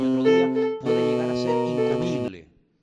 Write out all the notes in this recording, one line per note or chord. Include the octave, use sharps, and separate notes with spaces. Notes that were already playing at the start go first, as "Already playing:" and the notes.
Already playing: C3
A4
A4
B2 A4
A#4
A4